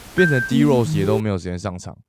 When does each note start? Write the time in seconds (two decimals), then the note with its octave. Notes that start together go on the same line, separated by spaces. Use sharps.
0.18 G6
0.51 A#3
0.85 D#3
1.03 G4